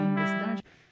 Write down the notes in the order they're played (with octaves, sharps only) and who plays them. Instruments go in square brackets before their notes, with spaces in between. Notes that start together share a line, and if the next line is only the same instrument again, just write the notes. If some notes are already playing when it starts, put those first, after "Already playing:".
Already playing: [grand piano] G3
[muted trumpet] E4